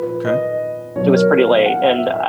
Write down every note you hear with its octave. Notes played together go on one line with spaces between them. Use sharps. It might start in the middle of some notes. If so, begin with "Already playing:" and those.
Already playing: A#2 F3 B4
D#5
B2 F#3 C#5
A#4
F5
F#5
E5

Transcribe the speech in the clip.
okay, It was pretty late, and